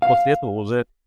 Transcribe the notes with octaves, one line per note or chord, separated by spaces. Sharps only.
F5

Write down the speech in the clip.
после этого уже